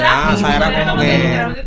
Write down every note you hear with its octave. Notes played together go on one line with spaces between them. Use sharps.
A2 G3 G#3
G#1 A#2 E3 F3 A#3